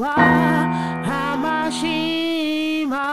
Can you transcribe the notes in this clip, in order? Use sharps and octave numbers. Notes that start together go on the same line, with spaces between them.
E2 F4 A5 C6 F#6 A#6